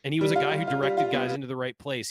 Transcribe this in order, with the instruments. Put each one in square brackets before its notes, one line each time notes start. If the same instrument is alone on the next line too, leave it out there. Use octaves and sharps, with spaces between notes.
[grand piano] G3
F4
G3
F4
G3
F4
B3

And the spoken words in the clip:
And he was a guy who directed guys into the right place.